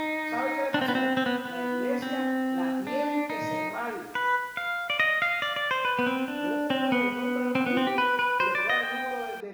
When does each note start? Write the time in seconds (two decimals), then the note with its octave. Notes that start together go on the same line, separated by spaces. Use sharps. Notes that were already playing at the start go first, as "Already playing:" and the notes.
Already playing: D#4
0.74 D4
0.81 C4
0.88 B3
0.95 C4
1.17 C4
1.26 B3
1.45 B3
2.02 C4
2.87 D4
3.30 D#4
4.15 B4
4.57 F5
4.90 D5
5.00 D#5
5.22 F5
5.42 D5
5.56 D5
5.71 C5
5.85 B4
5.99 B3
6.06 C4
6.28 D4
6.70 C4
6.92 B3
7.12 B3
7.55 C4
7.66 B3
7.77 C4
7.87 G4
7.98 B4
8.19 B4
8.40 C5
8.55 D5
8.70 D#5
8.83 G5